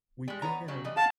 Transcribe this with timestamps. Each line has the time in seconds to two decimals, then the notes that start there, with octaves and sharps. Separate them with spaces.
0.28 G3 G#3
0.42 B3 C#5 A#5
0.68 C#3 F#3 G3
0.84 E3 G3 D#5
0.97 F5 F#5 A5